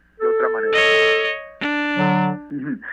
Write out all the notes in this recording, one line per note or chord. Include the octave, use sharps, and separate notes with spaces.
A4
C#5 D#5
D4
D3 F#3